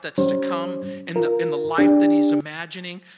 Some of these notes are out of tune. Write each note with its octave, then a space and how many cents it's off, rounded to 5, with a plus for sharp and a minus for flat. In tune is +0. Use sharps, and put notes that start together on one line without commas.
G3 -45 C#4 +30 C5 +35
F4 +0 A#4 +0
D4 +0 G4 +35